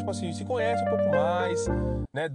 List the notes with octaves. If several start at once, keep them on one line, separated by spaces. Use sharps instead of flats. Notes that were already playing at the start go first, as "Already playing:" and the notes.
Already playing: G2 G3 A#3 F5
D5
F5
D5
D5
C5
A#4
C2 A#2 G3 D4 C5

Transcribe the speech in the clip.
Tipo assim, se conhece um pouco mais, né?